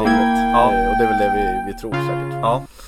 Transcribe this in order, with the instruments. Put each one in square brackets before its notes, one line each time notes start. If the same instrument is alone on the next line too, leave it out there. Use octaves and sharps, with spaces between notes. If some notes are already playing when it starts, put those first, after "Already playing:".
[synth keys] A#3 E4 G#6 [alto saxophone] G5
[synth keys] C#3 F4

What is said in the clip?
rimligt. Ja. Eh, och det är väl det vi, vi tror säkert. Ja,